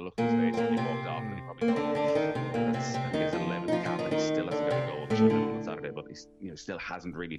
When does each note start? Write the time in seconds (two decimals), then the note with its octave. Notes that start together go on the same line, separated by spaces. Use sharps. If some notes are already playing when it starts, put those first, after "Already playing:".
0.18 A#2 A#3
0.54 C4
0.57 A#2 A#3
0.77 C3 C4
1.61 A#3
1.68 C4
1.76 D3 D4
1.95 D3 D4
2.08 D4
2.15 D#3 D#4
2.35 C3 C4
2.54 A#2 A#3
2.74 C3 C4
2.94 C3 C4
3.13 D#3 D#4
3.33 F3 F4
3.68 D#4
3.72 F3 F4
3.85 F3 F4
3.99 D#3 D#4
4.11 D#3 D#4
4.51 D3 D4
4.70 C3 C4
5.10 A2 A3
5.30 D3